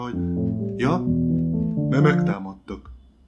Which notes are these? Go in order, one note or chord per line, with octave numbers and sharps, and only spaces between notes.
F2
A2
G3
B2
E2
E3
A3
D3
F3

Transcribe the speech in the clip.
hogy ja, mert megtámadtak.